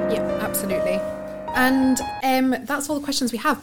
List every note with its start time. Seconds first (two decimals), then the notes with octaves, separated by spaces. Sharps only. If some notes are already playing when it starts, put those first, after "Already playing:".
Already playing: G1 G2 F3 C4 D#4 D#5
0.29 D5
0.71 D#5
1.48 A#5
1.54 G#5
1.82 G#5
2.01 G#5